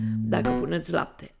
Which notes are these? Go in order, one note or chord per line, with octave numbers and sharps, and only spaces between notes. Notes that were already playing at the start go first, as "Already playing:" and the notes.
Already playing: A2
B2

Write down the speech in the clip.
dacă puneți lapte.